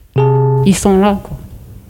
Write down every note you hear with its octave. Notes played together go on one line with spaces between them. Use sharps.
C3 G#4 A5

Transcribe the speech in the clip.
ils sont là, quoi.